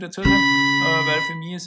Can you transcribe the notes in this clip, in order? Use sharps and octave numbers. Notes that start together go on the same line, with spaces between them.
C#3 B5